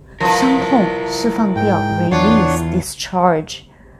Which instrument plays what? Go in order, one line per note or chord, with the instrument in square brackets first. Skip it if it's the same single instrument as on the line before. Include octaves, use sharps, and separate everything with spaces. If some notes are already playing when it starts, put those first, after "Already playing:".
[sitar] F3 B4 [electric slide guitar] E4 A#4
[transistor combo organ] G#2 [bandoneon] G5
[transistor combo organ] E2 [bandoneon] D4 C#5 F#5 [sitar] F4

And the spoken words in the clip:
伤痛释放掉，release discharge